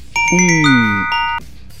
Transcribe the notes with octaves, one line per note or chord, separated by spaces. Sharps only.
A#5 D7
C#7
C7
B6 C#7
D#6 F#6
A#5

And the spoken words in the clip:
Un...